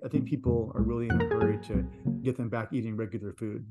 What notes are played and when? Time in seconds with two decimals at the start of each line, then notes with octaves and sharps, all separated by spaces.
0.15 A#2 G#3 C4
0.46 F2 C#3 G#3
0.78 C2 A#2 G#3
1.10 F2 C3 F3 A#3 F#5 F#6
1.20 A#4 A#5
1.31 G#4 G#5
1.41 G#2 F#3 A#3 G#4 G#5
1.73 C2 A#2 F#3 C4
2.05 C#3 F#3 A#3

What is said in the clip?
I think people are really in a hurry to get them back eating regular food.